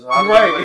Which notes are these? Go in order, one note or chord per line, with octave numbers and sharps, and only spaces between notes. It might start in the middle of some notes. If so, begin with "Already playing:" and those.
C#6
D6